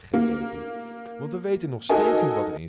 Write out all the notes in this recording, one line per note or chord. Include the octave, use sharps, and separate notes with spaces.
A#3
D#4 F#4 A4 A#4 D#5 G#5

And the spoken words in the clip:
gentherapie. Want we weten nog steeds niet wat erin